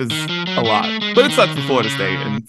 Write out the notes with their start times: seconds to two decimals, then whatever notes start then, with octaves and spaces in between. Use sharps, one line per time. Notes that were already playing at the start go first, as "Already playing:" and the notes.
0.11 D#3
0.29 F3
0.47 F#3
0.65 A3
0.83 A3
1.01 G#3
1.15 G3
1.29 D#3
1.43 D#3
1.57 C#3
1.70 C3
1.83 C#3